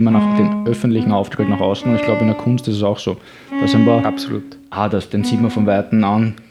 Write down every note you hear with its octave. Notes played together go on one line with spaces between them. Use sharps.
G#3
B3
C#4
D4
C#4
B3